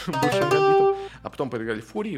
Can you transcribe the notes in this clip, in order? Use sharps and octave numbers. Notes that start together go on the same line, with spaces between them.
D#4
B3
G3
F4
G4